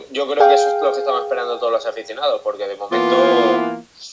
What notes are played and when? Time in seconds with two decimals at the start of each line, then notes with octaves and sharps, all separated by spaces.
0.40 G#4 F5 G5
2.92 E3 A#3 B3 F4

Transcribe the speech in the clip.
Yo, yo creo que eso es lo que estamos esperando todos los aficionados, porque de momento,